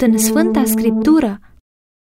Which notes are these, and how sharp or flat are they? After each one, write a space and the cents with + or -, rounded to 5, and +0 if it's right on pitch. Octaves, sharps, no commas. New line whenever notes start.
A3 +5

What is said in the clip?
în Sfânta Scriptură.